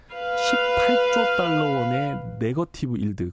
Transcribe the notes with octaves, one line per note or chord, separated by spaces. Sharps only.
B4 F5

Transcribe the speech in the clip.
18조 달러 원의 네거티브 일드.